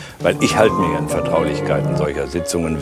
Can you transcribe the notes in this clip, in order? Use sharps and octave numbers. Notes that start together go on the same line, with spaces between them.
D3
D#2
D6
F1
C6
F3
C6
D3 A#5
D#2
F1 D5
F3
D3 C5
G2 A#4
G1
D5
F3 D#5